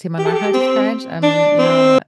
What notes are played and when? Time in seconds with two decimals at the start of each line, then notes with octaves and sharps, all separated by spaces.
0.19 G4
0.26 A4
0.33 G4
0.54 C4
1.23 D4
1.59 C4